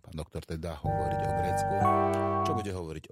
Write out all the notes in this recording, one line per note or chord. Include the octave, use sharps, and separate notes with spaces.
G1 E3 A#4 D5 G5
G2 G3 E4 G4 F#5 C#6